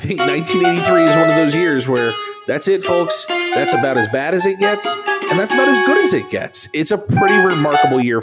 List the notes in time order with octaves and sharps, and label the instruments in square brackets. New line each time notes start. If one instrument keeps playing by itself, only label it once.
[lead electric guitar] F#4 [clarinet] F5
[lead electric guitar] F#4
[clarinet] F#5
[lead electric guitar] G4
[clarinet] E5
[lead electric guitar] A4
A4
A4
G#4
[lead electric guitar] G4 [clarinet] E5
[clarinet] D#5
[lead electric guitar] F4 [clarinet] F5
[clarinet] F#5
F#5
G5
G#5
A5
[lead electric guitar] G#4 [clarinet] G#5
[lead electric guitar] G#4 [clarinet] F5
[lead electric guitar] G4 [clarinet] G#5
[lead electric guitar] G4
[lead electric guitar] F#4 [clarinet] A5
[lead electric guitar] F#4 [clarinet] G#5
[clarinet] G5
[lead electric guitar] F#4 [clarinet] G#5
[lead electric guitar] G#4
[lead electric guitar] A4 [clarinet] F#5